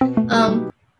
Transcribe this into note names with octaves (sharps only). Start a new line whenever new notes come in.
B2 C4
A3
F#3 G#3 B3 D#4 G4
G3